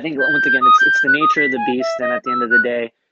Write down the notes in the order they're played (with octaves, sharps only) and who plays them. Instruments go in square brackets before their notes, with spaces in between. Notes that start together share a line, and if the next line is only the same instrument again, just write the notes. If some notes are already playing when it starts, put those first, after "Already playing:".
[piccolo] G6
D#6
G6
F#6
D#6
B6
G#5
E5
D#5
E6
F#6